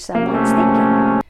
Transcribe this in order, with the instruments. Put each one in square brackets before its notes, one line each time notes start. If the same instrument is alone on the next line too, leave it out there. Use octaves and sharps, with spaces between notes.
[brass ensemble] C3 F3 G#3 C#4 [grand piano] A#3
[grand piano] A3
A3
A3
A3